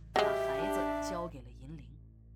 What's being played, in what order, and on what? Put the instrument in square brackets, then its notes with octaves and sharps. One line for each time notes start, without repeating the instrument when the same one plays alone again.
[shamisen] F#3 G#3 [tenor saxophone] G4 [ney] E5
[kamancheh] D4